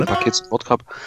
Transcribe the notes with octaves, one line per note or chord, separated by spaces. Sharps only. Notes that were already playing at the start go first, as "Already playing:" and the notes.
F4
F#4
F#3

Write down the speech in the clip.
mit dem Paket Support Cup.